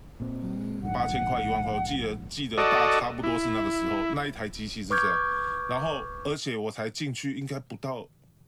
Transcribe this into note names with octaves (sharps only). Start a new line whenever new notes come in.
A#2 C4
A#1 G#2 D3 F#5
F#4 A4 D5 D#5
E4
B4 C#6 D6 F6 G6 G#6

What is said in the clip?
嗯，八千块一万块，我记得记得大差不多是那个时候那一台机器是这样，然后而且我才进去应该不到